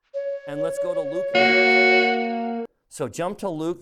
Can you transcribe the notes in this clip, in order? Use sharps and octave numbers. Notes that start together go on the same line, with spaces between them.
C#5
A#3 F#4